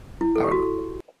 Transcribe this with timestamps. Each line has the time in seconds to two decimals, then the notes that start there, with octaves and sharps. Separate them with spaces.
0.21 E4
0.36 A4
0.44 G4
0.52 F#4